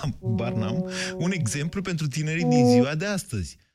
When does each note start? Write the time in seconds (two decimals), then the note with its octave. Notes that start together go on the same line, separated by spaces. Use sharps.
0.23 F#3
2.40 B3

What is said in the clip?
bar n-am, un exemplu pentru tinerii din ziua de astăzi.